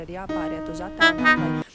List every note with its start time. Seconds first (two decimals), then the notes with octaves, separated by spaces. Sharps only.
0.29 D#4
1.01 D#4 E4
1.18 B3
1.25 D#4
1.37 D#3